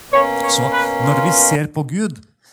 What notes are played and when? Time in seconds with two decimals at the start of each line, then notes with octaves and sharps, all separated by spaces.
0.11 B2 A#3 C#4 C#5
0.42 C#5
0.73 B4
1.03 F4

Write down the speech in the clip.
Så når vi ser på Gud,